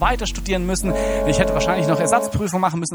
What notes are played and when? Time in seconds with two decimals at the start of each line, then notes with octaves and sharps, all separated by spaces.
0.02 F#1
0.81 G#3 A3 C#4